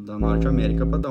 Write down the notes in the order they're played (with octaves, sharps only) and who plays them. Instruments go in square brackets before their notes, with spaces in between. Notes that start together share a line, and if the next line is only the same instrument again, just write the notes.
[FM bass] A1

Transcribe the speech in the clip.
da Norte América para dar